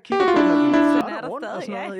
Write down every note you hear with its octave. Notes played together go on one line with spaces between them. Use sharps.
G4
F#4
F4
D4 E4
D4 E4